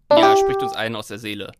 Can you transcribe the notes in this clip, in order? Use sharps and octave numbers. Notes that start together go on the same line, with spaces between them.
D4
E4
G4